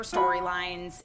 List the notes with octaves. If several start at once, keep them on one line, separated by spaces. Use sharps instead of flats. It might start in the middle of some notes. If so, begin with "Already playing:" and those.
F4 F#4 B5